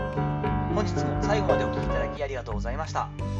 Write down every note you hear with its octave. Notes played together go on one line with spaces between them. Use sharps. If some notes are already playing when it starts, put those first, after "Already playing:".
Already playing: D2 D3 C5
D2
D2
F3
D3
D2
D2 C5
D2
C#5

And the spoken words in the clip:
本日も最後までお聴きいただきありがとうございました。